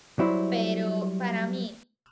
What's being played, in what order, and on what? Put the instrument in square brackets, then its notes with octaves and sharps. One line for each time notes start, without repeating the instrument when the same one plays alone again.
[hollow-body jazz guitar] F#3 G3 E4 C5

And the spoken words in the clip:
Pero para mí,